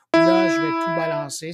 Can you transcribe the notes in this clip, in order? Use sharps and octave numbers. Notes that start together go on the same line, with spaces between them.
E4